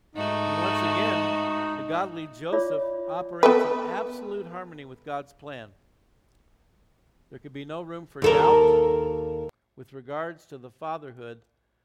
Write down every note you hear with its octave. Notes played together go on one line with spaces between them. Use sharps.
G#2 A3 D#4 F#4
F4 C#5 D5 E5 B5 D6
B3 A4 B4
D#2 A4 A#4